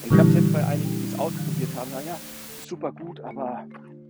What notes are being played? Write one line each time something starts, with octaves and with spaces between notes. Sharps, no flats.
A#2 D3 E3 G3